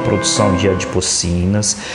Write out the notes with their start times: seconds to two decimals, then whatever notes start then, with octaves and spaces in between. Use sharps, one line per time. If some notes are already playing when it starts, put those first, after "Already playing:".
Already playing: C3 E3 B4 C5
0.36 C3 C#5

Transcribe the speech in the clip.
produção de adipocinas,